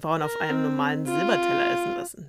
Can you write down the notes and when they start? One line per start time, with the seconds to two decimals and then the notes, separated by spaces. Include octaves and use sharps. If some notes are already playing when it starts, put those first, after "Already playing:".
0.21 A#4
0.50 C4
1.08 F4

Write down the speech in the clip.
Frauen auf einem normalen Silberteller essen lassen.